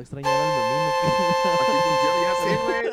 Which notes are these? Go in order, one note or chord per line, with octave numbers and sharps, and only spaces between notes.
C5 A5